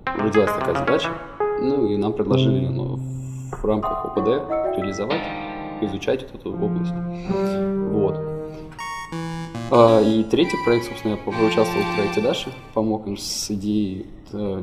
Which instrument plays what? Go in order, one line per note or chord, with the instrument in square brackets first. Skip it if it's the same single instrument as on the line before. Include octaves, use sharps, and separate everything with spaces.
[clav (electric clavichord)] C4
C3
G#4
G#3
C3
C#3
C#4
E3
[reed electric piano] G#4
C3
[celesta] E5 F#5 G5 C6 D#6
D4 E4 A4 C#5 F#5 C#6
E4 D#5 F#5 E6 C#7
F#4 D5 E5 G5
E6 B6
[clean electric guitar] D3 D#3 F3 G3 G#3
[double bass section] F3
G3
D#3
[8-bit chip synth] A#5 C#6
E3
A#2
B4
C#4
[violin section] G4 B5 D7
C#4
[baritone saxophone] F3 [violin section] G5 A5 D6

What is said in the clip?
родилась такая задача. Ну и нам предложили ну, в рамках ОПД реализовать, изучать вот эту область. Вот. А, и третий проект, собственно, я участвовал в проекте Даши, помог им с идеей э,